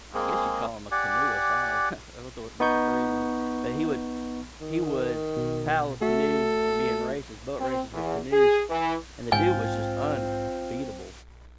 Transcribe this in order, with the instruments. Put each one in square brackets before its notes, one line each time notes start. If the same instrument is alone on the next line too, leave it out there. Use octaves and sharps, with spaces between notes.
[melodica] G#3 A#3 C4 G#4
G4 D5 F#5 G#5
[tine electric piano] B3 D#4 C#6 G6
[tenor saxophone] D#3
[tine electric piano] B2
[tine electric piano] A3 F#4 E5 [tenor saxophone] A4
[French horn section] C4
E2
G#4
E3
[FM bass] G#2 [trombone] C4 [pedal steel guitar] F4 G5 [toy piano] G#5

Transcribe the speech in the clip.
I guess you call him a canoeist. I don't know what the, what the phrase is, but he would he would paddle a canoe and be in races, boat races with canoes, and the dude was just unbeatable.